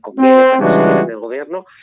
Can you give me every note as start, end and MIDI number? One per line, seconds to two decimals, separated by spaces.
0.19 0.54 60
0.60 1.02 49
0.60 1.02 52
0.60 1.02 55
0.60 1.02 56
0.60 1.02 62
0.60 1.02 66